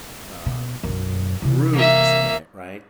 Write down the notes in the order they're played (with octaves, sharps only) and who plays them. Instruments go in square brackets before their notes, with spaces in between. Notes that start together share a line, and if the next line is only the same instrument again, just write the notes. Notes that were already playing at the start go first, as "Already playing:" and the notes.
[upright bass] B2
B1 F#2
C3 E3
[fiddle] A#3 E5